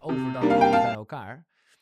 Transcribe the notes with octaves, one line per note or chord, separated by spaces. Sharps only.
C3
G3 A#3 D4
F5
G5
F5 A5